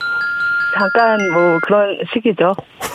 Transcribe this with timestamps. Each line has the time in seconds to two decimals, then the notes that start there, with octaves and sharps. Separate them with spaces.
0.01 F6
0.21 G#6
0.40 F6
0.60 G#6
0.80 G#6
0.99 G#6
1.20 C7
1.39 F6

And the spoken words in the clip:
잠깐 뭐 그런 시기죠.